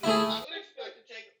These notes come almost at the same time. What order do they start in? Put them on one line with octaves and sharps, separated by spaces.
E4 A3 G#4